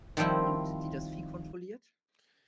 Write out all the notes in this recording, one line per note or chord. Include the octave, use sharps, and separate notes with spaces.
D#3 F3 G3 C4 E4